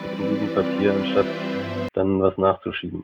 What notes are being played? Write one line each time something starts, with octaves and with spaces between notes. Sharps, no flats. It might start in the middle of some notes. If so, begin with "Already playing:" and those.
Already playing: E3 G3 C4 E4 B4 D5
E3 G3 C4 F4
C5 E5
G2 F3 B3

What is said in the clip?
in diesem Papier, anstatt dann was nachzuschieben.